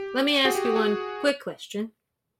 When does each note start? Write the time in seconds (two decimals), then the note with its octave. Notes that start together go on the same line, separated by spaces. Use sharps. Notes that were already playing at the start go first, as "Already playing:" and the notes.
Already playing: G4
0.45 F#4 G#4
0.55 G4
0.65 G4
0.75 F#4 G#4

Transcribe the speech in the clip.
Let me ask you one quick question.